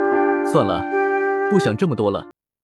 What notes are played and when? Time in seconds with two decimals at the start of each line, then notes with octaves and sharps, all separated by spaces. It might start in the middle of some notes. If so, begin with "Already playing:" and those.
Already playing: D4 F4 G4
0.12 D4 F4 G5
0.51 G5
0.89 G4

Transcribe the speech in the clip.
：“算了。”不想这么多了，